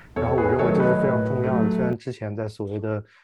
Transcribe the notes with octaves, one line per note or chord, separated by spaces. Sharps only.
E2 A4 C#5
G#4 B4
D#3 F#3 A3 A4 C#5
B4 D#5
A2
F#3 A3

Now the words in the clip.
然后我认为这是非常重要的。虽然之前在所谓的